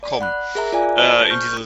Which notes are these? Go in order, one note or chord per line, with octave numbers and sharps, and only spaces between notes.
D5
F#5 B5 F#6
G#4 A#4 E5 A#5
F4 D5 G#5
C5 A5
C#6 F6 G6